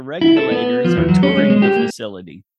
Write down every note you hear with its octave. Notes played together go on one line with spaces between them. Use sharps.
E4
A4
B3
F3
E2
F#3
C#4
G#3
G#3
G4
A#3